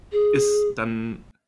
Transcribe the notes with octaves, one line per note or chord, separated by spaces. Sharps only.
G#4